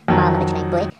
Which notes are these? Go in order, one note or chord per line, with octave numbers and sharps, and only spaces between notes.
F2 D#3 F#3